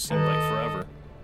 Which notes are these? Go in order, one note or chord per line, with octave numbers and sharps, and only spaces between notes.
D#3 A4 B4 D#5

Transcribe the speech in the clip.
seemed like forever.